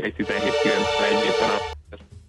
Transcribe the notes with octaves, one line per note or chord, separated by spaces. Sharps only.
A4 A#4 D5 F#5 A5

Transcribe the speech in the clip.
1.1791 éppen a